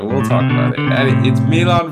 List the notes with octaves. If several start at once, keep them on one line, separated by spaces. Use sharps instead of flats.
G2
A2
B2
C3
B2 D3
D3
C3
B2
A2 C3